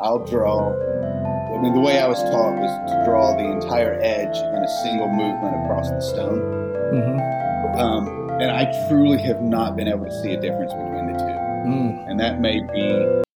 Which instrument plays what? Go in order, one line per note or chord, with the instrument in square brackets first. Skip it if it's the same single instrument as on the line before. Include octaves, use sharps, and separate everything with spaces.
[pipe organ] E2 C3 G3 C4 [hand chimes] A4
[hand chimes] B4
C5
[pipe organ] F2 C3 G3 B3 [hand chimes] D5
[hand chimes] E5
A5
[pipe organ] E3 A3 C4 F4 [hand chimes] A5
[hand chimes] G5
F5
[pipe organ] D3 G3 C4 F4 [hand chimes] D5
[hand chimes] G5
F5
[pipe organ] F2 D3 A3 C4 E4
[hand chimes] F5
E5
G4
[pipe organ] F2 D3 F3 [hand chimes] A4
[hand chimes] D5
[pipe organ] E3 A3 D4 [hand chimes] E5
[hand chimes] E5
F5
F5
[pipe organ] B2 A3 E4 [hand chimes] G5
[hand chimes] G5
A5
G5
[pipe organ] E2 C3 E3 B3 [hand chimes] E5
[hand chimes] D5
C5
[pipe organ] G2 D3 A3 E4 [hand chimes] B4
[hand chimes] A4
B4
[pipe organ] C3 E3 A3 [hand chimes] D5
[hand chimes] E5
G5
G5
[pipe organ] E2 D3 G3 B3 [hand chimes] F5
[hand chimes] G4
[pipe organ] C3 E3 A3 [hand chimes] A4
[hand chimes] F5
E5
[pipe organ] G2 D3 A3
F2 E3 G3
[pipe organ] A2 E3 G3 [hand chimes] D5
[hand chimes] C5
F5
[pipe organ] F2 D3 F3 A3 C4 [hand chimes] G5
[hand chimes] F5
F5
[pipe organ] A2 F3 B3 [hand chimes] G5
[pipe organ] E2 B2 B3 D4
[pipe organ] A2 F3 B3 [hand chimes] D5
[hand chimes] C5
B4